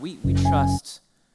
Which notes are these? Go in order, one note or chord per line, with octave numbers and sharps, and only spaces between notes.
F#1
G#5